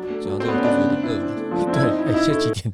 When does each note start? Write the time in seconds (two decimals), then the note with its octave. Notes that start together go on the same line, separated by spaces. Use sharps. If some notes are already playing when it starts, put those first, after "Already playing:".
Already playing: F#3 D4
0.10 A3
0.25 F#3
0.40 A3 C4
0.48 B3
0.55 C4 C#4
0.64 D4
0.72 C#3
0.87 C4
1.04 E4
1.20 C4
1.36 A3
1.51 F3
1.67 C4
1.73 E4
1.83 C4 D#4
1.99 E4
2.07 D#4
2.14 E4
2.30 A3 E4